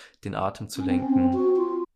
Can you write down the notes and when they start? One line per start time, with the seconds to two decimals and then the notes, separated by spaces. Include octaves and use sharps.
0.76 C#4
0.87 C4
0.98 C#4
1.10 C4
1.33 F#4
1.56 F4